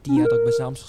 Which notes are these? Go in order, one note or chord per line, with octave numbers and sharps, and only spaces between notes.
C#4
D#4
A#4